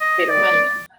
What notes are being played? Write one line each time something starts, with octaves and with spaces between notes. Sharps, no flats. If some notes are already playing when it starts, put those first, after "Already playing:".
Already playing: D#5
D5